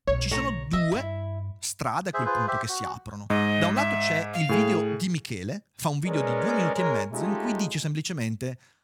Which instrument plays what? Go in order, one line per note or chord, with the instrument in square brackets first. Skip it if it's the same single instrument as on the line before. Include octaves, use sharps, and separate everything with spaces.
[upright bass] B1 [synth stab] C#5
[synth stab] A2 [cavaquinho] C#5 A#5
[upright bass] C4 [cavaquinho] D#5 [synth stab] E5
[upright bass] G2 [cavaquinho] E4
[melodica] G#4 C5 E5
F4 G#4 B4 C5
G4 C5 E5
F#4
[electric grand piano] G#2 [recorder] D#5
[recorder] E5
F5
[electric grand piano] A2 G#4
[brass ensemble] G#3 C#4 G#4 A#4 B4 D5
G#3 A#4 C#5
G#3 A3 C#4 D#4 F4 G4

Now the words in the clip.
ci sono due strade a quel punto che si aprono. Da un lato c'è il video di Michele, fa un video di due minuti e mezzo in cui dice semplicemente